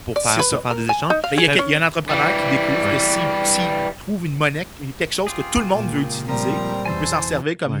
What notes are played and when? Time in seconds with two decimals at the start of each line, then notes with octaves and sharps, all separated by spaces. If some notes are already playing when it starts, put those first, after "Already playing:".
0.16 D5
0.39 B4
0.71 A#4
0.89 G#5
1.10 D#4
1.24 F5
1.38 G#4
1.59 C#4
2.09 E3 G3
5.27 F4 G4 G#4
5.70 C#2 A#2 A#3
6.29 F3 G3 C4 A#4 A#5
6.86 E2 E3 C5 G#5 A5 E6